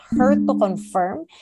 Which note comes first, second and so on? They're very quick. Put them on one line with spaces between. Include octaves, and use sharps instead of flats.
A#3 D4 G#3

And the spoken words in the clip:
her to confirm